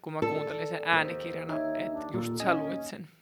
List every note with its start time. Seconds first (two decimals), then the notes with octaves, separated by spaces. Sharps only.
0.22 A4 D5
0.93 D#2 C5
1.49 D#4 C#5 E5
1.91 D4
2.14 A#2 A4
2.40 C#4 D#5 G#5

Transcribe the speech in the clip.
kun mä kuuntelin sen äänikirjana, että just sä luit sen